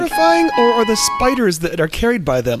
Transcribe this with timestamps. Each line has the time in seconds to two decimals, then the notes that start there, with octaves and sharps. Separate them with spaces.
0.12 G#5
0.53 B5
0.95 C#6